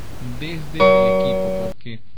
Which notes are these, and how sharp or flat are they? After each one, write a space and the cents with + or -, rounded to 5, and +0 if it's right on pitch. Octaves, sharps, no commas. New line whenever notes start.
F#3 +30 A#4 +25 C#6 +30